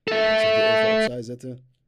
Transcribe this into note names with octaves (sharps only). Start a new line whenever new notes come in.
A4 E5